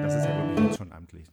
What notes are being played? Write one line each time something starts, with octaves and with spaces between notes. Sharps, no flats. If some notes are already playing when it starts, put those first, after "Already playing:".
Already playing: D3 D4
E3
A3